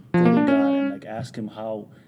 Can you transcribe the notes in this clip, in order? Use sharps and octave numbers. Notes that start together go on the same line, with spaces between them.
F3
A#3
D4
C#4